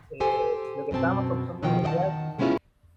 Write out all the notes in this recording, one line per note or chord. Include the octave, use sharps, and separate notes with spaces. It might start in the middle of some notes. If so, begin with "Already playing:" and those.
G4 A4 C5 G#5
F#2 B2 C4 A5
B2 D#3 F3 D#4 F#4 G5
D#3 D5 D#5 F#5 A5
D#3 G#3 B3 C#4 E4 F4